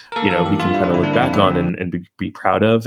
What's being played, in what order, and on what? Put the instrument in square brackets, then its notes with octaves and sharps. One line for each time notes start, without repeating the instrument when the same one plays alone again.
[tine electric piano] A#4
A#3 A4
E3 A4
G2 G4
G2 F4
G3 E4
C4
D3
E4
A#3 D4
E4
F2 D4
D3 C4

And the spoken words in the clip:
you know he can kind of look back on and, and be, be proud of.